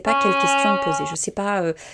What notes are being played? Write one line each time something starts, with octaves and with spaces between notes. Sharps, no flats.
C#4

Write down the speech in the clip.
pas quelle question poser, je ne sais pas euh,